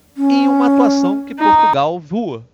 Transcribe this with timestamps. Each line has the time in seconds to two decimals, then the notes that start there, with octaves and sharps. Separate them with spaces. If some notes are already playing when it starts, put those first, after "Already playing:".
0.17 C#4
1.39 D#4